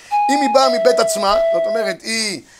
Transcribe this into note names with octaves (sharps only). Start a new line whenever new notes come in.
G#5
E5
E5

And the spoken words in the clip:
אם היא באה מבית עצמה, זאת אומרת, היא,